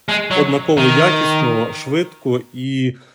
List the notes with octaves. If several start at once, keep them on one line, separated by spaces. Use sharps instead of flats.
G#3
F#3
D#3